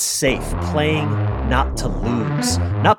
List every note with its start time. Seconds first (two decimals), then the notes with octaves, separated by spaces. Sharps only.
0.27 D#1
0.52 F2
0.93 G#2
1.31 C2
1.73 D1
2.03 G2
2.20 D3
2.38 B3
2.50 F2
2.70 G#2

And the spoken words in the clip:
safe, playing not to lose, not